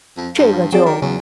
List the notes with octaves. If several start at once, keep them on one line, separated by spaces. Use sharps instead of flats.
F2
G2
F3
F#3 C4 G#4 D5
D#3
E2 C#3 F#3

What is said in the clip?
这个就